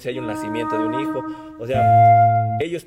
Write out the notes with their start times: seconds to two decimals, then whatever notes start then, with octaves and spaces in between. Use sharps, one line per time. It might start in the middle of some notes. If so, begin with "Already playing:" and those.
0.12 D#4
1.74 A2 F5